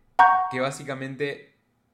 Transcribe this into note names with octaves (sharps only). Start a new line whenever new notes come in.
F#5 A#5 C#6 G6